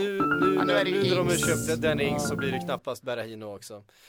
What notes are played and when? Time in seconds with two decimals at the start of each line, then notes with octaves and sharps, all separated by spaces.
0.20 D3 E6
0.31 F6
0.40 D3 E6
0.61 D3 E6
0.81 D3
1.02 C3
1.22 D2
1.43 A#1 F6
1.63 A#1
1.84 D2
2.04 F3
2.25 A1 F6
2.39 F6
2.46 F3
2.52 G5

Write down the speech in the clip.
nu, nu, Ja, nu det nu när de har köpt den Ings Ja. så blir det knappast Berahino också.